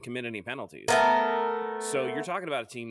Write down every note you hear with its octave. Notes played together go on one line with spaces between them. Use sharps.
A3 B3 A#4